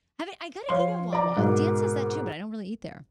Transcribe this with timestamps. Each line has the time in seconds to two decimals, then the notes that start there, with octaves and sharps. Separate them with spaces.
0.69 F3 C#5 F5 C6
1.13 D5 A#5 D6
1.37 G#2 B2 A#4